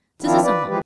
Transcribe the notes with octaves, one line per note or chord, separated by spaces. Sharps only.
D#3 F3 C4 D4 E4 F4
B4 D5
E3 F3 G#3 G4 B4